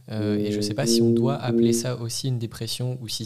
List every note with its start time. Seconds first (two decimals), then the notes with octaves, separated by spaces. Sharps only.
0.18 G#2
0.82 A#2
1.47 A#2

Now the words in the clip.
et je ne sais pas si on doit appeler ça aussi une dépression ou si